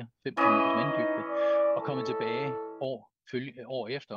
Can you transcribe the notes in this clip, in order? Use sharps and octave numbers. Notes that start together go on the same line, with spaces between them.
E3 C#4 E4 D#5
D#4
D5
A4